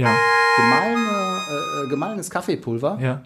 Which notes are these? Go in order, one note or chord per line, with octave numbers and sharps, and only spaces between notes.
A#4 G#5 C6
D#6